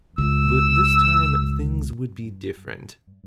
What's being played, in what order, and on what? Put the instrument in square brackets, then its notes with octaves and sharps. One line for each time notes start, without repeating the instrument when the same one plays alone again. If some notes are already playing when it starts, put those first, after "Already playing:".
[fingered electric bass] C#2 [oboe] E6